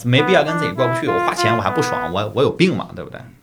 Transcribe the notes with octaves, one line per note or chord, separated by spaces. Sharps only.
B3
D4
E4
F4
F4
B3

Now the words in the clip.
没必要跟自己过不去。我花钱我还不爽，我我有病嘛，对不对？